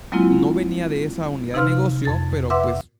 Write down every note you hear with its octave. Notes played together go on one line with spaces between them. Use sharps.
F#3 G#3 A#3 C4 E4 F4
C3 D#4 B4 F5 C6 F6
F2 A6
B4 E5 F#5 C6 D6 E6